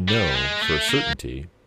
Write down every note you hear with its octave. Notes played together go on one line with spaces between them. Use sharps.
G3
G#3
A3
A#3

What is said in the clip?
know for a certainty,